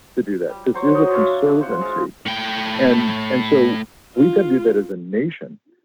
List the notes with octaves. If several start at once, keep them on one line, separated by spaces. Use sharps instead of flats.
G3
F#3 C5 C#6
D#4 F#4 D#5
D4 C#5 E5 F5
C5 F#5
G#3 F4
A2 G5
F4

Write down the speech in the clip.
to do that. This is a conservancy, and and so we've got to do that as a nation